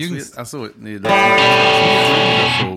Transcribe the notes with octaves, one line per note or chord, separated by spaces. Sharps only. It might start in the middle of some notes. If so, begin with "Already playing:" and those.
A2 G3
B2 C#4